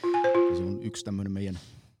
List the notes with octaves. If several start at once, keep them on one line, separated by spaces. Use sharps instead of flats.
F4
G#5
C5
F4